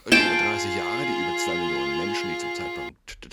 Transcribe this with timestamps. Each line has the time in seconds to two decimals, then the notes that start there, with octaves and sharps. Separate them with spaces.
0.12 F4 G#4 G5 A5